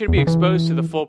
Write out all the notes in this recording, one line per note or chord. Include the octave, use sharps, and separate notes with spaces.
E2
C#3
E3